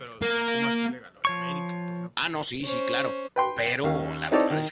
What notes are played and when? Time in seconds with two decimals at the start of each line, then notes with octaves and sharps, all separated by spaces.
0.22 A#3
1.25 F3 C#5 C#6
2.64 C#4 C5
3.36 B4 G5 C6
3.84 D#2 C#4 F5
4.31 C4 D#4 E4 A4 C#5 D5
4.50 D#3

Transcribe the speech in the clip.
pero, pero Pumas sí le ganó al América el torneo. Ah, no, sí, sí, claro. Pero la verdad es